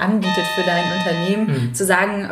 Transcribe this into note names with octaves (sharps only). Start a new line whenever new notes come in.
D#5 A5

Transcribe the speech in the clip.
anbietet für dein Unternehmen, mhm. zu sagen,